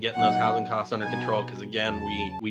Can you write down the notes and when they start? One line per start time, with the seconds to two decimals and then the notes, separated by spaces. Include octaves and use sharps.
0.14 A#2 F#3 A#3 D#4 F#5
1.00 B2 F#3 B3 D#4 G#5
1.86 E2 C#3 F#3 A5